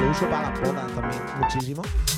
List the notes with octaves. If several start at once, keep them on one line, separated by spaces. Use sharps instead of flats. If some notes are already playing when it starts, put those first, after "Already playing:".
Already playing: A#1 G3 A#5
A#3
F#3
C#2
A5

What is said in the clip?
Lo uso para las bodas también muchísimo.